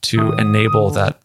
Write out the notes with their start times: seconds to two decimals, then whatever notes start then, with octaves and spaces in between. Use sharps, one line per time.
0.17 A2 D#3 D#6
0.67 D3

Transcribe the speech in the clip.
to enable that